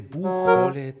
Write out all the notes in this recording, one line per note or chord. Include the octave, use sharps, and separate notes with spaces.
F#3
A#4